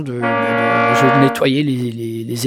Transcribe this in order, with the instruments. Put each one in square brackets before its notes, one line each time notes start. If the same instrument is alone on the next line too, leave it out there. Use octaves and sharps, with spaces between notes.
[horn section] A#3 C#4 D4